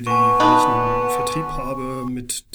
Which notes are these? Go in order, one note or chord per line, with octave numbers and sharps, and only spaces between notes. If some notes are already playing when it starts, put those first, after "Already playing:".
D3 B3 G#5 C#6
D4 D#4 B4